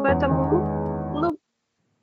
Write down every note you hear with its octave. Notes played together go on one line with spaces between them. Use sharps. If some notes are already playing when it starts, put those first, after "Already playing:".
Already playing: G#3 C#4
E2
D#3
G#3